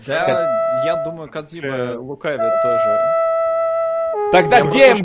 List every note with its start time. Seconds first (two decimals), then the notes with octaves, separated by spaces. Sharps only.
0.23 E5
2.40 E5
4.15 G#4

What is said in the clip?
Да, Кад... я думаю, Кадзима Все... лукавит тоже. Тогда я где просто...